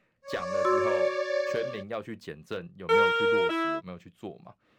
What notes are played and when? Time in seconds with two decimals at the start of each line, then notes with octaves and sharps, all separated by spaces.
0.21 C#5 D5
0.65 F#4 C6 E6
2.89 A#4
3.49 E4